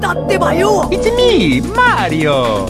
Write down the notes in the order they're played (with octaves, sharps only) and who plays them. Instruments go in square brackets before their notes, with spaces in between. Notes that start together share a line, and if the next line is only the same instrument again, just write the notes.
[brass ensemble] C#3 G3 B3 D4 [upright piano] C#5
[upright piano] C#5
D5
E5
D5
B4
F#4
A4